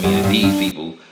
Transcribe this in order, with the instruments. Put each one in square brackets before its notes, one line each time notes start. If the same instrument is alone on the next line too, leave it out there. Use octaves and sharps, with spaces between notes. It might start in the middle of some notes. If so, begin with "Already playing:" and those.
[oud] F#2 [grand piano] G3
[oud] F#2
[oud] G2 [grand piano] G3
[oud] G2 [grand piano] D4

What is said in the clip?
mean that these people